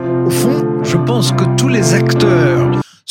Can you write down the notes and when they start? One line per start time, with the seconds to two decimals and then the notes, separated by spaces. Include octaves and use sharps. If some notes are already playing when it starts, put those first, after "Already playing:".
Already playing: C3 F3 C4 F4
0.36 D3 F3 A3
0.81 C3 F3 D4
1.25 C3 G3 F4
1.70 C3 A3 F4
2.15 C3 F3 D4 F4
2.60 D3 G3 D4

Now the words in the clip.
au fond, je pense que tous les acteurs